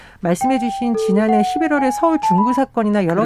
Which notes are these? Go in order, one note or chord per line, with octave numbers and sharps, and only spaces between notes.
G5
A4
F#5
G#5
A5
B5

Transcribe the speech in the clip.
말씀해 주신 지난해 11월에 서울 중구 사건이나 여러 그렇죠.